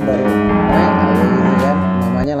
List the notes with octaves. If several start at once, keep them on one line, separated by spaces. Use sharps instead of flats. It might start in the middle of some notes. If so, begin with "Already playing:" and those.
G#2
G#2
F2
F#2
G#2
F#2
F#2